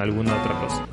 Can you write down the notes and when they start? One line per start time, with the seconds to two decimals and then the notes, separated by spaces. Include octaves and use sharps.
0.11 E3
0.27 C#2 B2 C#5 D#5 F5 A5
0.53 G#1 F2 D3 B4
0.70 G1 G#4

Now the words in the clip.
alguna otra cosa.